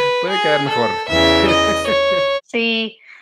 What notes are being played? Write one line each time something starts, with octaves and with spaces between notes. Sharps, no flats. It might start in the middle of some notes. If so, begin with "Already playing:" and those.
Already playing: B4
G#4
A4
E2 C#3 E3 E5
D#5
C#5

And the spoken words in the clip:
puede quedar mejor. Sí,